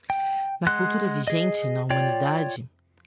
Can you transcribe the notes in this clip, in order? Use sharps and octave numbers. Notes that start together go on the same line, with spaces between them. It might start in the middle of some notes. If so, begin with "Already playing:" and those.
G5
G#3 F#5 C6 F#6
G#4 D#5
F4 C#5 D5 G5